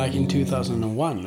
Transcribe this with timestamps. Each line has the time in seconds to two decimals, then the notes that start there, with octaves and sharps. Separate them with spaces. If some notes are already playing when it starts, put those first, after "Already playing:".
Already playing: F2 C#3
0.13 F#2